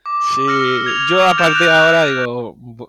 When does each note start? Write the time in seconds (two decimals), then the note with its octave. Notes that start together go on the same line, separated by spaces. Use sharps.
0.06 D6
0.47 E6 F6 A#6 C#7
0.86 G#6 F7
1.38 G6 A6 D7 E7 F7
1.55 F#6 G6 A#6 F7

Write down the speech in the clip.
Sí, yo a partir de ahora digo,